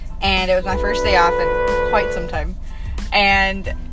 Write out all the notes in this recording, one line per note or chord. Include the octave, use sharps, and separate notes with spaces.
D2 B4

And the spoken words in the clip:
and it was my first day off in quite some time. And